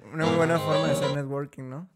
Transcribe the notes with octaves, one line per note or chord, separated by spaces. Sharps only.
G#2 B3 A#4 F5
D#6
G#2 C4
C#5 G5 B5 D6
A#1 D#2 C#4 F#5
C4 A#4 B5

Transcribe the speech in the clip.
Una muy Ajá. buena forma de hacer networking, ¿no?